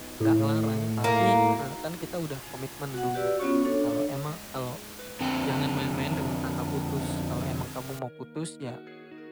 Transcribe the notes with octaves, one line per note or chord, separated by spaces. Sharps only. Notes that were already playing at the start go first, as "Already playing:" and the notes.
A2
A#3
F#4 F#5
F#4 G4 B4 D5 E6
B3 C#4 F4 F#4 C#5 C#6
D4 A4 C#5
F2 D3 C4 G5